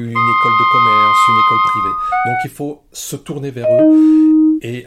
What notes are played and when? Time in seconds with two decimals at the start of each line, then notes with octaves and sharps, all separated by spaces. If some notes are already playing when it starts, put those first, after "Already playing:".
0.16 C6 D#6
2.12 F#5
3.64 D#5
3.79 D#4